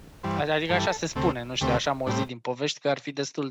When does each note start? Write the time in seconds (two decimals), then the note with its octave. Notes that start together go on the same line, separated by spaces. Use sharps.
0.23 G2 E3 G3 C5
0.69 G2 E3 G3 A4
1.15 D2 C3 A3 C4
1.61 D2 C3 A3 C4 G4
2.07 A2 G3 C4 D4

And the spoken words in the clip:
Adică așa se spune, nu știu, așa am auzit din povești că ar fi destul